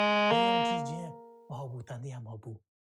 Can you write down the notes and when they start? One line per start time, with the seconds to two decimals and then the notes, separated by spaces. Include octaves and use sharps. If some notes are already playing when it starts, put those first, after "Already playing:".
Already playing: G#3
0.31 A#3